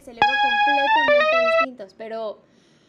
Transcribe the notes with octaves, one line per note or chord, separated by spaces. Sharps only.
G#5
A5
A#5
D5
D#5
E5